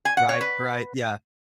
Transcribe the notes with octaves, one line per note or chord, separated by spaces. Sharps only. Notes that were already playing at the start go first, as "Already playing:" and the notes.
G#5
F#5
C#5
B4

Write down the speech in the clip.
Right, right, yeah.